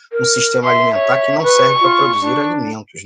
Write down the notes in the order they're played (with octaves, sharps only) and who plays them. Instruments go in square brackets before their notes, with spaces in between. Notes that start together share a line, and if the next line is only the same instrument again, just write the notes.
[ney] A#4
[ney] E5 [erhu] C6
[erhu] C#5
[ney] B4 [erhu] C#6
[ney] F4
D4